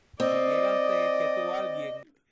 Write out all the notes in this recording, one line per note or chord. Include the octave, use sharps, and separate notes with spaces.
C4 D5 D#5